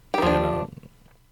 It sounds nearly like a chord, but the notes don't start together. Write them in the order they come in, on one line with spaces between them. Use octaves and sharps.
G4 D#3 F3 D4